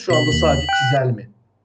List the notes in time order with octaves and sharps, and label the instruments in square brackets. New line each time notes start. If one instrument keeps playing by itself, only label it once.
[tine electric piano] B2 [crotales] B6 F#7
[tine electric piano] D#2 [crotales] F#7
[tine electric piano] G5 F#6